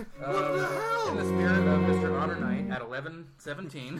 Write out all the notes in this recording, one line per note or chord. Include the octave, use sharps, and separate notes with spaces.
D3 C#5
F#2 E3 F#3 F#4 A#4 C5
G3 A#3